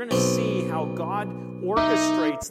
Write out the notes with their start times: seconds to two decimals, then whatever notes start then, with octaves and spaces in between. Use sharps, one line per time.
0.11 B1 C4
1.77 D#4 E5 A#5 D6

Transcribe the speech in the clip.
going to see how God orchestrates